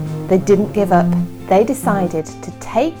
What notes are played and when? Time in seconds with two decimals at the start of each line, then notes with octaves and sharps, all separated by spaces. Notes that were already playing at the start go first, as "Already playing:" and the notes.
Already playing: D#3
0.40 C#3
0.51 C3
0.64 C#3
0.76 F3
0.87 F3
1.83 F3
1.94 D#3